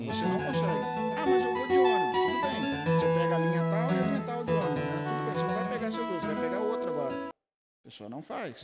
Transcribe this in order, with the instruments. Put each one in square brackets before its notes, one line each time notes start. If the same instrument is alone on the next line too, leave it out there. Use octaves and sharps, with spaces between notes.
[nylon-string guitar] A3 [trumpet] A5
[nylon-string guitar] F#3
[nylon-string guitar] D3 [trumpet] G#5
[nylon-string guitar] E3
[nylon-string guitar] G#3 [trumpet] A5
[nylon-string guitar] B3
A3
G#3
F#4
F#4
[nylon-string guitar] G#4 [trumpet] B5
[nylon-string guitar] F#4
[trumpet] A5
[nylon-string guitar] F#4 [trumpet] B5
[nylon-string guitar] E4
[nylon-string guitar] G#3 [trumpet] A5
[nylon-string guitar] A3
C#4
D3
E3
[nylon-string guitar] E3 [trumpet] G#5
[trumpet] G#5
E5
[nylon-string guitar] F#3
G#3
[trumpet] A4
[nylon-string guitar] E3 [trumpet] G#4
[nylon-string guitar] D3
[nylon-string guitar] D3 [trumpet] E4
[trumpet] F#4
[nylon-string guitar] E3 [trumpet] F#4
[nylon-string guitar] F#3
G#3
A3
[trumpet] E4
[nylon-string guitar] G#3 [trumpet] E4
[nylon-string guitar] B3
[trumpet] E4
[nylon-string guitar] C#4